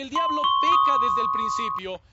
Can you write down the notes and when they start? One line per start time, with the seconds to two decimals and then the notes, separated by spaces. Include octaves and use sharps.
0.16 C6
0.44 C#6
0.67 C#6
0.72 D#6